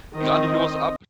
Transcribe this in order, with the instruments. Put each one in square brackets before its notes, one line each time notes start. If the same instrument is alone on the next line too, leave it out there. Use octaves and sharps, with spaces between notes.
[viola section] D#3 C4 D#5